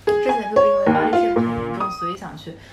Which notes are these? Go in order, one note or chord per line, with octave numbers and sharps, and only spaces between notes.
G#4
G#5
C#5
D#2
F4
A#2
D#6